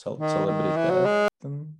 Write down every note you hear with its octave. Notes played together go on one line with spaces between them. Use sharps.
D#3
D#3
E3
F#3
G#3